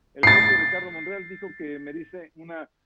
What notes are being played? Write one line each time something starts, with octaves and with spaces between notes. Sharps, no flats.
A6 C7